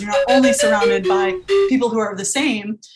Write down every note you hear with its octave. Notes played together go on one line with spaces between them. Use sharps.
C#5
C#5
C#5
D5
A#4
F#4
G4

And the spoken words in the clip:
You're not only surrounded by people who are the same.